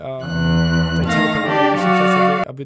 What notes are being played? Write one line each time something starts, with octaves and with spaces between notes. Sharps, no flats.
E2 F#6
D#3 A3 F5 A#6
D4 G4 D5
F#3 F#4 D5 F5